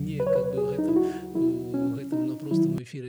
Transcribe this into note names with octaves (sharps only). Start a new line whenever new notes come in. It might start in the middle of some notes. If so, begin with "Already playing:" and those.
Already playing: D#2 C#3 F#3
B4
C#5
B4
G#4
D#4
E4
F#4
E4
C#4
D#4
D#3 F#3 E4